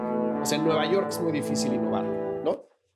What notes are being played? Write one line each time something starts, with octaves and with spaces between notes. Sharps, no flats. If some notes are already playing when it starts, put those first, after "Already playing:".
Already playing: B2 E3 A3
A3
D3 A3
D4
A2
A2
E3 A3
A2
A2
D4
G4
G4
G4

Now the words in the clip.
O sea, en Nueva York es muy difícil innovar, ¿no?